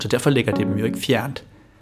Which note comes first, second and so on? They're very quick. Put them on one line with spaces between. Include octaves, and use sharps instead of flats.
C#4 F#3 A3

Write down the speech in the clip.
Så derfor ligger det dem jo ikke fjernt